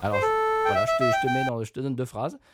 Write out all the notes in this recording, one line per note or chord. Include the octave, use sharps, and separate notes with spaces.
C5
A4
G5
E5
E5
E5
G5
G5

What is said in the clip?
Alors, je- voilà, je te, je te mets dans, je te donne deux phrases.